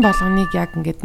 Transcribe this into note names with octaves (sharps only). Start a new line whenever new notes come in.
D6 A6 F7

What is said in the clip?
болгоныг яг ингээд